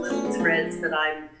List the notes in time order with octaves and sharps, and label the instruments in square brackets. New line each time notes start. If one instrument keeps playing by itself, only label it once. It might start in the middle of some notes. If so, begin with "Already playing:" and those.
Already playing: [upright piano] B3 D4
A3 C#4
G#3 B3
F3 G#3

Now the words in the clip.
little threads that I'm